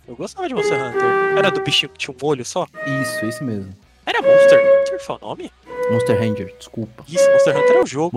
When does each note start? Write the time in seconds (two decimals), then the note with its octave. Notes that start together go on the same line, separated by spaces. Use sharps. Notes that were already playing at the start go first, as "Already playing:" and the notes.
0.57 G#4
0.94 G4
2.77 D#5
4.23 C#5
5.69 B4
7.16 C#5
7.53 B4